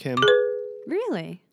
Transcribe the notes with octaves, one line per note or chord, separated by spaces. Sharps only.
D6
G#4
B4